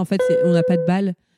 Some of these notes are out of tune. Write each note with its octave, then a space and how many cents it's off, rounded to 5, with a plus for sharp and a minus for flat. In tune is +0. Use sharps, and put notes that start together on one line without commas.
B4 +40